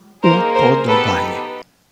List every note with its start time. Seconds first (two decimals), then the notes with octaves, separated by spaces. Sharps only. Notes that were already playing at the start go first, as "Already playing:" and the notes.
0.22 A#3 D#4 G#4 A#4 C5
0.55 A#4 C5
0.87 B3 D#4 G4 A4 B4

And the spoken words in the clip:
upodobanie.